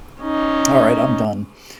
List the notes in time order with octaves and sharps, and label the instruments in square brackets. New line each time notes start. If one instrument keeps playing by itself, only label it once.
[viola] C#4 D#4